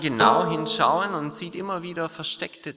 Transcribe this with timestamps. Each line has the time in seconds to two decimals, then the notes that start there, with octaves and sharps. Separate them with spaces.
0.20 A3 A#3